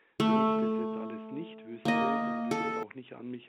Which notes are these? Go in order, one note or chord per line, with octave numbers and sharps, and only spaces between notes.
A3
A#3 D#5
A4